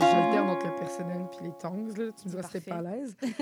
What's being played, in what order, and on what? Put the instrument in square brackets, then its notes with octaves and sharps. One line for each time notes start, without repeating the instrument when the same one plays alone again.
[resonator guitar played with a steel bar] C#4 F4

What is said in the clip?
J'alterne Mhm. entre le personnel puis les tongs. Là. Tu me diras si pas à l'aise.